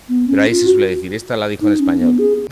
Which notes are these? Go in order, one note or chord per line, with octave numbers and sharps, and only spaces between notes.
B3
C#4
F4
F#4
D#4
C#4
B3
G#4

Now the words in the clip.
Pero ahí se suele decir esta la dijo en español